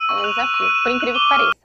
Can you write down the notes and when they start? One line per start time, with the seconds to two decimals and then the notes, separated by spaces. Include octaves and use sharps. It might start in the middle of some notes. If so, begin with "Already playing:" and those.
Already playing: E6 D#7
0.09 C#6
0.18 F#7
0.24 F#6 F7
0.39 F#6
0.54 C#6
0.62 D#7
0.69 F#6
0.75 E7
0.85 F#6 F7
1.00 F#6 F#7
1.15 D6 G7
1.30 F6